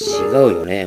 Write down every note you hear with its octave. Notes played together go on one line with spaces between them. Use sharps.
A4
G#4
D5
A#4
G#4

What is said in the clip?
違うよね。